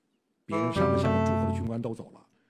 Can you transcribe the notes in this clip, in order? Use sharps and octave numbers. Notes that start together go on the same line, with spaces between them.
E3
F#2 C3 F#3 G3
A3